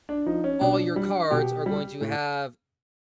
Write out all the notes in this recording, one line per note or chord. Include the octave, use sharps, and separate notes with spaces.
D4
F3 D#4
C#4
B2 D4
G3
B2 G4
G3
A2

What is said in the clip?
all your cards are going to have